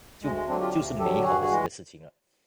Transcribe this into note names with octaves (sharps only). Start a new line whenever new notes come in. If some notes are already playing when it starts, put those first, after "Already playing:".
D2 G#3
G#3
D3 F#3 C4 D4
F4 G4
D2
D3 F#3 G4 A4
G2 F#4 G#4
F#4 G#4
E3 G#3